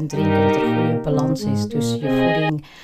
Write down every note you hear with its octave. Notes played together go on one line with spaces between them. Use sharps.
G2 G3 D#4 G4 A#4
A#2 A#3
C3 C4
G#2 G#3
A#2 A#3
C3 C4 G#4 D#5 G#5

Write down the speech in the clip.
en drinken. Dat er een goede balans is tussen je voeding.